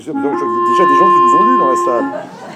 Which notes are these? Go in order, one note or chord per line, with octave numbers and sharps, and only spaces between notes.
C#4
F4
C#4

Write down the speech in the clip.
déjà des gens qui vous ont lu dans la salle.